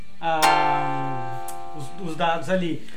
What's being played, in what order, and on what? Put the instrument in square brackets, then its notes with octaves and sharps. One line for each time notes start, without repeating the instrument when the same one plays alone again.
[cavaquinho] F4 G4 A4 C5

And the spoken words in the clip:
a, hum, os, os dados ali.